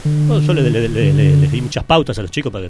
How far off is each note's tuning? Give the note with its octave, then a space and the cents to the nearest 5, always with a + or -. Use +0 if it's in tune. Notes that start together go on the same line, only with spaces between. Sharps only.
D3 +30
D3 -30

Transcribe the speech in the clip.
no, yo le- le- le- le- les di muchas pautas a los chicos para que